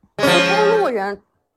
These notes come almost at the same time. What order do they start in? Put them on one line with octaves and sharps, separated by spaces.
G#3 C#4 F3